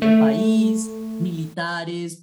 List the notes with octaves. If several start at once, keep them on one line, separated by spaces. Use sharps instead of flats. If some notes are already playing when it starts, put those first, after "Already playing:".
A3